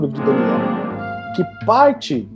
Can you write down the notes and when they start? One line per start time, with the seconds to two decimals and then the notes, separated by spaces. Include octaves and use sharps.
0.16 D#3 F#3 G#3 A#3 C4 D4
0.93 F5